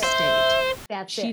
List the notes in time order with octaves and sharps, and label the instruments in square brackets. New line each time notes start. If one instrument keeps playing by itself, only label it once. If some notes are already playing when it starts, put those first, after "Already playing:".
[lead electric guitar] C5 [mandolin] E5